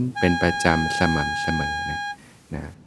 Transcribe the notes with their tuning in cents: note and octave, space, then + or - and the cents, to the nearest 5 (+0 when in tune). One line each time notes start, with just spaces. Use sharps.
G#5 -25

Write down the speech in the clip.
เป็นประจำสม่ำเสมอนะนะ